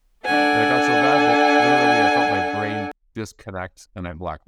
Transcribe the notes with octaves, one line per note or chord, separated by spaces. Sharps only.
D4 A4 F#5 G#5